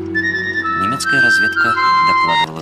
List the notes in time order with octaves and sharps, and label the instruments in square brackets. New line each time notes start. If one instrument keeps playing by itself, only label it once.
[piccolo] A6
A#6
A6
A#6
A6
E6
G6
F6
E6
C6
A#5